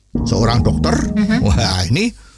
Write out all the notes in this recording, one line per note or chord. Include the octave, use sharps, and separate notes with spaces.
A1 D2 A#3
F#1 G#3
D2 D#3 E3 A#3
F#3 G#3
E3 F3
F#2 D4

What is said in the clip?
seorang dokter. Wah, ini